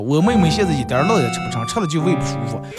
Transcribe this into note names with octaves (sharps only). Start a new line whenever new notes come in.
D#2 G#2 B2 A3 B3 G5
B2 F3 F5 F#5 E6
D6
C#3 G3